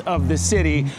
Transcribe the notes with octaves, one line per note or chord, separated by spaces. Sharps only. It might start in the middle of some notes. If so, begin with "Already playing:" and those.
F2
D#2
C#3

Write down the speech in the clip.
of the city.